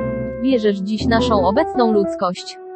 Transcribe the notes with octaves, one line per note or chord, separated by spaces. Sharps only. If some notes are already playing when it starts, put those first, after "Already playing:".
Already playing: C2 B2 A3 C5 C6
E2 C3 F#3 C4
B4 B5
A4 A5
G4 G5
F#4 F#5
E4 E5
E5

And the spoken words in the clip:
Bierzesz dziś naszą obecną ludzkość.